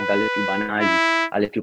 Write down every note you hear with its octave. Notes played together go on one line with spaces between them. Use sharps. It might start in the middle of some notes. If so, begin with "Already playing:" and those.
Already playing: B4
E4